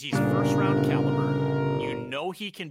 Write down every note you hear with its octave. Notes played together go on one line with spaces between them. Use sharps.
G1 A#2 C#3 G3 D4 A#4